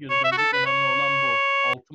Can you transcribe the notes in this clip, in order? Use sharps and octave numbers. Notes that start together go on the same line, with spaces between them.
C#5
E5
F#4
A4
B4
C#5